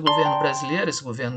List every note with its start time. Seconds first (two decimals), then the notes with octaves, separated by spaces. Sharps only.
0.07 D5 A5 A#5 C6
0.26 G5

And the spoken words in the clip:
governo brasileiro, esse governo